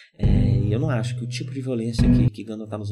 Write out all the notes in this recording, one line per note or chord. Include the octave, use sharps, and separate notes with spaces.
B2
B2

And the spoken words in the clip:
É, e eu não acho que o tipo de violência que, que Gana está nos